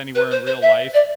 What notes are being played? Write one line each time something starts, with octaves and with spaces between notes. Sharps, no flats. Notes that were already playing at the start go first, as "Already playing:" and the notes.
B4
C5
C5
E5
D5